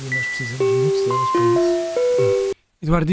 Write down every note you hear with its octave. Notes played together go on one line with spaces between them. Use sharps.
B6
G4
C6
F4
E5
B4
G4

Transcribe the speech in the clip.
e nós precisamos muito delas para isso. Eduardo,